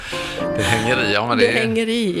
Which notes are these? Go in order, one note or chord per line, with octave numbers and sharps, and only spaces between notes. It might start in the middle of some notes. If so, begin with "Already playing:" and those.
G1 C5
F2 D#3 G3 D5
G1 G#5
G#5
D#3 G3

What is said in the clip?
det hänger i. Ja, men det, det hänger i.